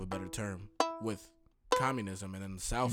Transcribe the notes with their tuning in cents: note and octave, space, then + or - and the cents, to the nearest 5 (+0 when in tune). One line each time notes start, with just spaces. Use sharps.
E3 -15
E4 +0
B4 +40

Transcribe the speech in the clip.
a better term with communism, and then the South